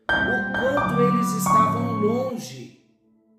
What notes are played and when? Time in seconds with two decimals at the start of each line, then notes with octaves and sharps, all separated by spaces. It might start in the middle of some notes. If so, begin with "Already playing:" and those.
0.09 A#2 G3 C4 G6
0.54 G6
0.77 D3 F#3 B3 D6
1.45 A2 F3 A#3 C#4 C#6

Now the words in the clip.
o quanto eles estavam longe